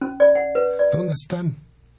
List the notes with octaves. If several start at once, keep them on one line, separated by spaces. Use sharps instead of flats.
C#4
D5
F#5
B4
D5